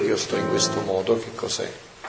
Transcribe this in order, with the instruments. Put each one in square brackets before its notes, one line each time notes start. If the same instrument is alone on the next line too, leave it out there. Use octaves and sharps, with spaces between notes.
[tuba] F#2 [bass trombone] A2 [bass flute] E3 [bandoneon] C4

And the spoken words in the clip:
che io sto in questo modo, che cos'è?